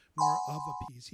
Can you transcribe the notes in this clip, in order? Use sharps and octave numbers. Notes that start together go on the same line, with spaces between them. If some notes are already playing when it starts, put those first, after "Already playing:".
F#5 G#5 B5 C6